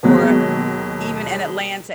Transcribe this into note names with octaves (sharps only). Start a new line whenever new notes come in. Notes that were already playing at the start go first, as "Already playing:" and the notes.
D#2 B2 F#3 G#3